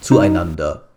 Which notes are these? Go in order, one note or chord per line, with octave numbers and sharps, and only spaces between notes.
D#4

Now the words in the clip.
zueinander.